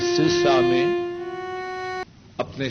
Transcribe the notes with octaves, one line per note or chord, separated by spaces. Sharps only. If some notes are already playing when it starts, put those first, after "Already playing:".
Already playing: F4
F#4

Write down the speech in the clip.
سلسلہ میں اپنے